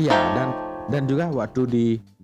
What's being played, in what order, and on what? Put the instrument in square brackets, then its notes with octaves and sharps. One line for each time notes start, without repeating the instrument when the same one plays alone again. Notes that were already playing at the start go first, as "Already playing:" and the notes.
[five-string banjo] F3 A3 G4 [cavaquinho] D#4 C#5